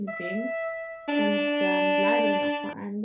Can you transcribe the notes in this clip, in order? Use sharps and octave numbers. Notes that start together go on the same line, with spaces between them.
E5
D4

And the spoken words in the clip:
mit dem und ähm, bleibe dann auch bei einem,